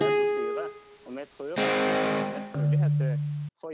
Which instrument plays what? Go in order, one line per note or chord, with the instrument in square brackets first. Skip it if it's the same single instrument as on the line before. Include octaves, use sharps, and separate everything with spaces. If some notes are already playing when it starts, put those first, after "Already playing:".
[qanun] G#4
[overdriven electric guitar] G#3 C4
[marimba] D3